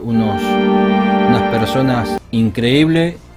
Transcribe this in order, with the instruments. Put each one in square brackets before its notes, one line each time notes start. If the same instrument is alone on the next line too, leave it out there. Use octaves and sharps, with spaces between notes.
[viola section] G3 A3 A#3 D4 G4 G5